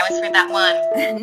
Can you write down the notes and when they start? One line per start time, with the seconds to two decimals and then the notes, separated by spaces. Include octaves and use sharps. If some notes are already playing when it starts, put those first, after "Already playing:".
Already playing: E5
0.10 F4
0.30 F4
0.50 E5
0.71 E5
0.91 A4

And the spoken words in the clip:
always forget that one